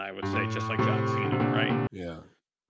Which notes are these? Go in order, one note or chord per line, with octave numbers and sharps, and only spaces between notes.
G2
A2
A2 C3
D3
C3
A#2 D3
A#2 D3